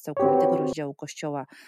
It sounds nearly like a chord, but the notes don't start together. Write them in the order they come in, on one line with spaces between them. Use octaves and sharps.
C#5 G4 C4 F#4 B4